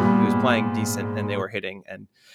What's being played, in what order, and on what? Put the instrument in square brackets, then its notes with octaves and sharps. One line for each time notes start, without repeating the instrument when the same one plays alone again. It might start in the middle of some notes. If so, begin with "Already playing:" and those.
Already playing: [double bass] G2 [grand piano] A#2 G3 B3
[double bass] G#2